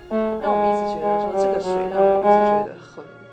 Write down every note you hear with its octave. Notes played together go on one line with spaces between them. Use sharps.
A3
G#3
G#3
G3
F#3
G3
G#3